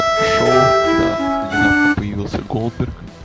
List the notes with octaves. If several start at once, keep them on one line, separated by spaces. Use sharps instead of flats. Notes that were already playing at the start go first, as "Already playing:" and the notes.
Already playing: E5
A4
A4
G4
E4
C#4
D4 F#5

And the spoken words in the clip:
шоу, когда внезапно появился Голдберг